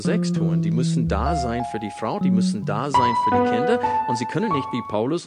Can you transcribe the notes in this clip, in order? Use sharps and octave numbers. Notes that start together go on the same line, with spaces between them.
F3
E3
D2
F5
G#5
F#3
D3
B5
B3
A5
C#6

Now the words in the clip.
6 tun. Die müssen da sein für die Frau, die müssen da sein für die Kinder und sie können nicht wie Paulus